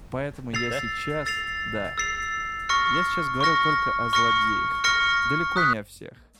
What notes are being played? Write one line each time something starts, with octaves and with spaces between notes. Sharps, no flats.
E6 A6 C7 F7
E6 A6 C7 F7
E6 A6 C7 F7
C#6 F6 A#6 C#7
C#6 F6 A#6 C#7
C#6 F6 A#6 C#7
C#6 F6 A#6 C#7
D#6 F#6 B6